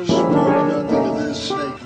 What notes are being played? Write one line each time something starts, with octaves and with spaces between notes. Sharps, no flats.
F3 G3 G#3 A#3 C#4 E4
D3 D#3 F#3 A#3 C#4 D4
D4 G4 G#4 A#4 C#5
A3 A#3 C#4 D#4
G4